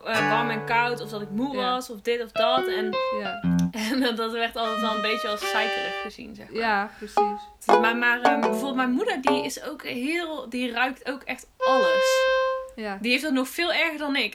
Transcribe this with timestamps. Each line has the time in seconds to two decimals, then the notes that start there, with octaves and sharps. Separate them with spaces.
0.14 D3 B4 C#5 D5 G#5 B5
2.36 E5
2.57 F#4
2.93 C5
3.25 F5
3.44 F2
4.64 D#5
5.41 G4 D5
7.17 G#4
7.69 F4 G#4 B4
8.25 C#4 D4 F#5
8.43 F#3 A3 B4
9.27 C#3 D4
11.63 C5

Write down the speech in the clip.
eh, warm en koud, of dat ik moe Ja. was, of dit of dat. En, Ja, en dat werd altijd wel een beetje als zeikerig gezien, zeg maar. ja precies. Dus, maar maar ehm, bijvoorbeeld mijn moeder, die is ook heel... Die ruikt ook echt alles. Ja. Die heeft dat nog veel erger dan ik.